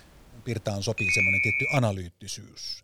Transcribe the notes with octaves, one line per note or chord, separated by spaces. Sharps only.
D#7
C#7
D7